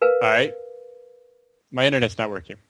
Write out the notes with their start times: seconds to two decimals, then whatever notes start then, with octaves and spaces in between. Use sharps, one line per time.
0.02 A#4 B4 F5 G#5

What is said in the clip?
all right, my internet's not working.